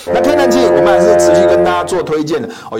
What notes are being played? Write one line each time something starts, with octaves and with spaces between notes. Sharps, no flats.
F2 F3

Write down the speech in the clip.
那天然气，我们还是持续跟大家做推荐的哦。